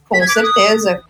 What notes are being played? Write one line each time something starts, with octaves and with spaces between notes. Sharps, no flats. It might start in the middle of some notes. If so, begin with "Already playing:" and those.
B6
G#6
D6
F#6
D#6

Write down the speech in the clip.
Com certeza.